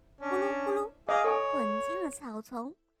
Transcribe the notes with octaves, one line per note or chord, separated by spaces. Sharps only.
C#4 D4
G#4 D#5 F5 D6
A4 C#5 G#5